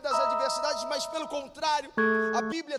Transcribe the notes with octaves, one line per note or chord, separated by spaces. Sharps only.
D#5 E5 A#5 B5 D#6 E6
A3 G#4 A4 C#6 F#6 G#6